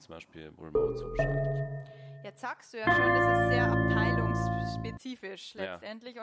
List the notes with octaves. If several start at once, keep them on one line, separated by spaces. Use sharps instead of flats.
E1 A4
C#3 E5
A1 F4 D5